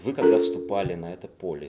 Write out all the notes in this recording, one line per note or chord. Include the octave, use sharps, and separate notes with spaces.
C#4 F4 A4 A#4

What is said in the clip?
вы когда вступали на это поле